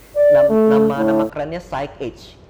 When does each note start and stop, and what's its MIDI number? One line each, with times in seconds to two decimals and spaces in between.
0.16 0.46 74
0.49 0.88 57
0.96 1.22 45